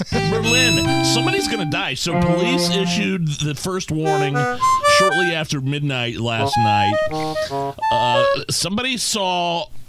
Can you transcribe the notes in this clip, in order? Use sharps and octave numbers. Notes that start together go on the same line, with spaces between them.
G#1 G4
E4 E6
C3 C#4 G5
D4
F3
G4
B3
C6
D5
G5
C#3
G#5
D#5
D#3
D#5
C#3
A5
C#5